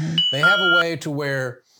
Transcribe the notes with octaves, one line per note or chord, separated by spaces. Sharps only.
F#7
F6